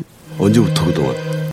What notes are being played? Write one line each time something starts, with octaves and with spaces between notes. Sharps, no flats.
D#3 B4 C5 G6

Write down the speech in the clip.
언제부터 그동안